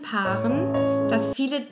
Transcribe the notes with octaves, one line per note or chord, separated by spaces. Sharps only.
A2 C#5
A1
A1 C#5
G#3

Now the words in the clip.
Paaren, dass viele,